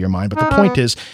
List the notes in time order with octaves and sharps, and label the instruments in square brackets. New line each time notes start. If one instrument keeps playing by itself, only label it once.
[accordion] D#4
C#4
B3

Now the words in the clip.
your mind. But the point is,